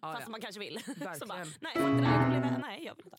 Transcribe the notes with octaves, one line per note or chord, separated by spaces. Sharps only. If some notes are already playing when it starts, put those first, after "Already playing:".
C#3 E4
B2
E2 G#2 D3
C3